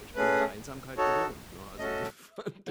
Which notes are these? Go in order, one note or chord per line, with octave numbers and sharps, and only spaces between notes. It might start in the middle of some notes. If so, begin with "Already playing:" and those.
A3 C#4 G#4 B4
D#4 F#4 A4 C#5
A3 C#4 F#4 A4 D#5